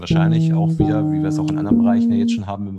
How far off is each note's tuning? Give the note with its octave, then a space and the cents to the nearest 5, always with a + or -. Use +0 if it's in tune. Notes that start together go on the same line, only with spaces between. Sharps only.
E3 -30
D#3 -30
A#3 +0